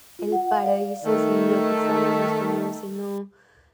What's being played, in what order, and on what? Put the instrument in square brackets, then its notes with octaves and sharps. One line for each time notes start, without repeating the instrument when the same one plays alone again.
[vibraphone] F4
F#5
F5
D5
[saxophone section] D#3 A3